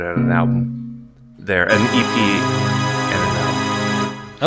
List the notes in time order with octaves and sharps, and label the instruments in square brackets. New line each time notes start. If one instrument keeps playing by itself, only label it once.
[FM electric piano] C3 A#3
[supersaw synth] G#2 C3 B5 D#6 G#6